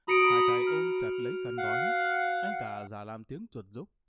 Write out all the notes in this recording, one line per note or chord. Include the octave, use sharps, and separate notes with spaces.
F#4 A#5 B5 D#6 C#7 D7
F6
F5 F#5